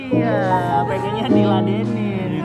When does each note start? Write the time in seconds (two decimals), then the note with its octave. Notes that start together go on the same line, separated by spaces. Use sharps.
0.11 B2 F#3 A#3 D#4 B4
0.31 C#5
0.51 A#5
0.70 G#5
1.29 A#2 G#3 D#4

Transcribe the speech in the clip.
Iya, pengennya diladenin. Gitu.